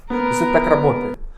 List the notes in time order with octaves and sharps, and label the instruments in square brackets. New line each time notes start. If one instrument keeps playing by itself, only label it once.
[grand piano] B3 [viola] A#4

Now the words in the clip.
То есть это так работает.